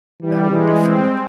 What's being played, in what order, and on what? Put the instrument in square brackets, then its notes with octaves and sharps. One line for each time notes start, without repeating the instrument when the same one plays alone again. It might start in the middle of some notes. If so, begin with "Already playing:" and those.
[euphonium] E3 [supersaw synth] G3
[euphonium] E3 [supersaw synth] G#3
[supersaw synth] C4